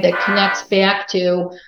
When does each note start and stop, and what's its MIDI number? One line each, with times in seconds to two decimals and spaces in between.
0.12 0.58 34
0.12 0.58 50
0.12 0.58 53
0.12 0.58 55
0.12 0.58 62
0.12 0.58 71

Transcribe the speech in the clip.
that connects back to